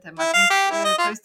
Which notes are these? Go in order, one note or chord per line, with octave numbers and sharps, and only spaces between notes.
E4
F5
G4
E4
D#5
F4